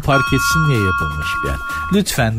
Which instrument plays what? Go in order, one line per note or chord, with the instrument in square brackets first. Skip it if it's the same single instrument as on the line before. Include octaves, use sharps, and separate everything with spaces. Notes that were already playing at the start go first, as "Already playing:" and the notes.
[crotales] C#6 F6